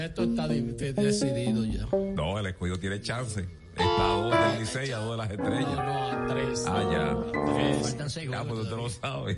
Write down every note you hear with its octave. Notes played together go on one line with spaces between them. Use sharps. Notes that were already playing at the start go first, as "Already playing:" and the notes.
A#2
A#2
G#3
C#4
A2
G#1
G3
F4 A4 G#5 B5
C#2 E4 D5
D#3 C4 C#4 B4
G#4 D5 F#5 G5
B2 D#4 A#4
F3 A3 A#3 F#4 G7
D2 D4 C6 B6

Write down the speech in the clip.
Esto está di- de- decidido ya. No, el escogido tiene chance. Está a dos del Licey, a dos de las estrellas. No, no, a tres. Ah, ya. A tres. Faltan seis Ya, pues usted lo sabe.